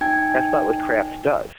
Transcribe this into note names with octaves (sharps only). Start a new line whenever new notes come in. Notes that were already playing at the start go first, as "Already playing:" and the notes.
D#4 G5 G#5 G#6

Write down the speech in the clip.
that's not what craft does.